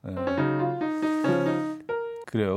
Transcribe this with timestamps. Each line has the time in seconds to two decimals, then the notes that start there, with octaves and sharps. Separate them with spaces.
0.17 C4
0.27 C#4
0.37 C#3 F#3 D#4
0.59 F4
0.81 D#4
1.02 D#4
1.24 C#3 F3 C#4
1.46 D#4
1.89 A#4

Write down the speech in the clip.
예. 그래요.